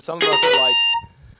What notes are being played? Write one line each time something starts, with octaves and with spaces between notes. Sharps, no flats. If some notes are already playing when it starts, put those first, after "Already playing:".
G#4
A#5
B4
A#5